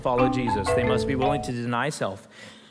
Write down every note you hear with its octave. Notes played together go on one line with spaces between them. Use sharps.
B2 C4 D4 G5
F2 A5
D2 A2 B4 E5
A3 A4
D#5 F#5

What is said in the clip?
follow Jesus. They must be willing to deny self,